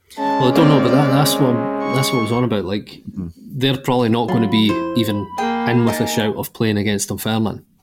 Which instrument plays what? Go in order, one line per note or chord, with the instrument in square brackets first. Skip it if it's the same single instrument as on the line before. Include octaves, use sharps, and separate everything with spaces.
[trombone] G#3 [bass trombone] C#4 [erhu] A5
[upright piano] C3 A#3 C4 [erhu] D5
[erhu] C#6
[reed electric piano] F#3 [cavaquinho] F4 [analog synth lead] B5
[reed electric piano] F2 [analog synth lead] E4 [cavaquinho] C5
[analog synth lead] B5
[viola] A#3 [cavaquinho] G#4 G5
[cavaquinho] D#4 A#4 A5 [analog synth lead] G#5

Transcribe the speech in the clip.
well, I don't know, but that that's what that's what I was on about. Like, Mm-hmm. they're probably not going to be even in with a shout of playing against Dunfermline.